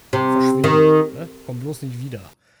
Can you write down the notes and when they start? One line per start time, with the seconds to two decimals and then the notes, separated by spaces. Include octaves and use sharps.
0.13 C3
0.64 D#3